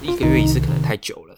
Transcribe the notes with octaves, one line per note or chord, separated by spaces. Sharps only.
F4
C2 C3 D#3 D#4
C3 D#3